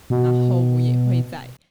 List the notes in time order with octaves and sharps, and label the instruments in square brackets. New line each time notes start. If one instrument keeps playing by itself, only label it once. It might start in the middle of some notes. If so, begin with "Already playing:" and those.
[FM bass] B2